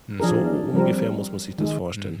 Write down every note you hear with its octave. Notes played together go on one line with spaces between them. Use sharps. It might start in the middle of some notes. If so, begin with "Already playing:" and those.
F3 D4 G#4 A#4
D4
F3 G3 C4 A#4
D#3 G#3